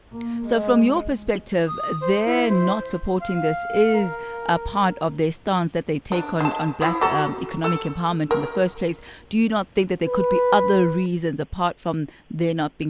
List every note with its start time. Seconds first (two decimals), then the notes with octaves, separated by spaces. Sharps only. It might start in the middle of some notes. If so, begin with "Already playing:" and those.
0.12 A#3
0.46 G#3
1.67 D#6
2.01 C5
2.26 E4
2.49 C5
3.21 F5
3.94 A#4
6.12 D4
6.40 G#3 A5
6.81 F3 E4
7.01 F#4 A4 A#5
7.64 A4
8.31 A#4
10.07 B4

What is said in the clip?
So, from your perspective, they're not supporting this is a part of their stance that they take on, on black um, economic empowerment in the first place. Do you not think that there could be other reasons apart from their not being